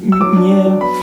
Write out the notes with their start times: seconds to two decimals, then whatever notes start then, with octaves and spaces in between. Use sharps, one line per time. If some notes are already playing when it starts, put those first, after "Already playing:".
0.12 E6
0.21 F#3 D6
0.36 D4
0.51 D4
0.66 F#3
0.81 B3 B5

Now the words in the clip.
nie